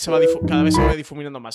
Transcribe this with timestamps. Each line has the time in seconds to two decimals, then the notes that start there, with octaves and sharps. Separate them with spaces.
0.08 E4 B4
0.41 G2 F3 D#4
0.74 C2 C#3 F4 B5